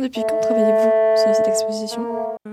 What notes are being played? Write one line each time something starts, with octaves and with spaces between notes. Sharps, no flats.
A3
A#3
A3